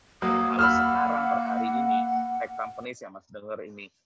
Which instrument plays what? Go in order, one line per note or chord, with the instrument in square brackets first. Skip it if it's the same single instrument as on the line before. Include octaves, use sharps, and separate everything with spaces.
[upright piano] F#3 [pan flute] A#3 [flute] D#6
[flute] F#5 [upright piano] B5 E6 F6